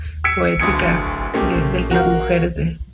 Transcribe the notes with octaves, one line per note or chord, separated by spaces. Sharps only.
E6 G#6 B6 C#7 D7
D1 D2 D3 D#6 G#6 C#7
A#2 A3 A#3 C#4 G4
F#4 A#4 F5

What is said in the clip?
poética de, de las mujeres de,